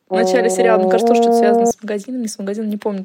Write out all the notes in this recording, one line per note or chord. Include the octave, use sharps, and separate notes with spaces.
F#3
F#3
A#3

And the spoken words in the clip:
В начале сериала, мне кажется, тоже что-то связано с магазином, не с магазином, не помню